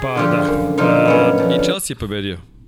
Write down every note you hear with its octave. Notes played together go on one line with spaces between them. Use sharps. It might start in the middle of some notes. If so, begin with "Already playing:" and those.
Already playing: G#4
D3 F3 F4 G4
F#2
D3 F3 D#4 F4
F#2 B3 C#4
D3 F3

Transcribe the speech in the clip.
pa da, e, I Chelsea je pobedio.